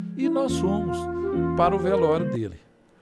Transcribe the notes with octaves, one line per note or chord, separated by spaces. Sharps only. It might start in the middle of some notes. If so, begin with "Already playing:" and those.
Already playing: F3 G#3
E4
E2 E3 A#3 C#4 F4
G4
E2 E3 A#3 C#4 F4
G4
C5
A#4
C#3 G3 A#3 C5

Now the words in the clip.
E nós fomos para o velório dele.